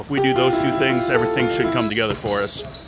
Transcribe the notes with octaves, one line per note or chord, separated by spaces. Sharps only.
G4
F4
E4
E4
F4
A4
F4
E4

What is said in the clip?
If we do those two things, everything should come together for us.